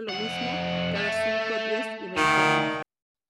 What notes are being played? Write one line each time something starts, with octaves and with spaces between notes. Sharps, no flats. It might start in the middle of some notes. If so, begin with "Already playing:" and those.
F2 F#5
A3
D2 D#3